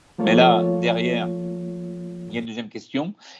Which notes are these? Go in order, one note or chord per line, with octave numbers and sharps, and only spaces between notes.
F3 A3 A#3 F4 A4 C#5